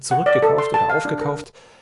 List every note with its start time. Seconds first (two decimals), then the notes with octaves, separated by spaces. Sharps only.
0.11 F#5
0.26 D5
0.42 A4
0.58 C6
0.74 A5
0.90 F5
1.05 D4
1.21 A#4